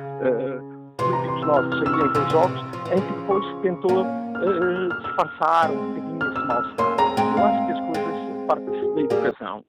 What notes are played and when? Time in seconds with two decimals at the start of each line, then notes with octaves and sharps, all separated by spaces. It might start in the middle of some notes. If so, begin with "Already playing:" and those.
Already playing: C#3
0.99 C3 E3 C6
1.13 A#5
1.28 C6
1.42 E6
1.56 F6
1.72 F6
1.86 E6
1.93 C#6
2.01 E6
2.15 C#3 F3 E6
2.30 C3 E3
2.43 C3
2.73 F3
2.85 E3
2.97 C#3 F3
3.31 C#6
3.89 A#3 C#4
4.35 F6
4.47 E6
4.62 F6
4.76 F6
4.90 F6
5.04 E6
5.62 G#3 C4
6.21 F6
6.36 E6
6.50 E6
6.78 A#3 C#4 C6
6.98 G#3 C4 A#5
7.17 G#3 C4 G5
7.37 F5
7.94 G#3 C4
8.67 G#4
8.82 G#4
8.97 A#4
9.10 G3 A#3 G#4